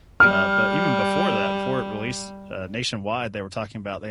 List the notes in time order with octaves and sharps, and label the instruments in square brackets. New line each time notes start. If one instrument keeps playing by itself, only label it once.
[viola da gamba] G3 [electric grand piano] F6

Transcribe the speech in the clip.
Uh, but even before that, before it released uh, nationwide, they were talking about they